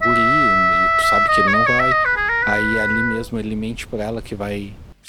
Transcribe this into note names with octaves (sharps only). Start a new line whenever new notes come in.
E5
E5
D#5
C#5
D#5
C#5
E5
D#5
B4
G#4
A#4
B4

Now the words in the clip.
guri e tu sabe que ele não vai. Aí ali mesmo ele mente pra ela que vai